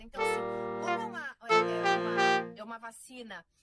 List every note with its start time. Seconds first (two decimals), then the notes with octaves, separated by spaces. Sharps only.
0.16 A#2 G3 A#3 A4
0.83 F4
1.49 A#2 F3 A#3 A4
1.83 G4
2.16 G4